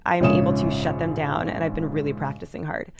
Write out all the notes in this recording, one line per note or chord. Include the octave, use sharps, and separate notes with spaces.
A#1 G#2 C#3 C#5 D#6 E7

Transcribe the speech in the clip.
I'm able to shut them down, and I've been really practicing hard.